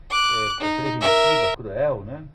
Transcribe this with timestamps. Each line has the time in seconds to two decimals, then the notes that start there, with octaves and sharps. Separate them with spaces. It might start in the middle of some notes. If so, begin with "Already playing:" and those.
0.10 D6 F#6
0.60 D#4
1.01 A#4 E5